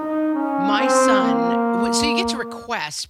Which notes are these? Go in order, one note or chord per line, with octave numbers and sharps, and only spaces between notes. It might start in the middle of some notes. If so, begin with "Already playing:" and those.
Already playing: D#4
C#4
C4
A#3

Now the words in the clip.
my son, so you get to request.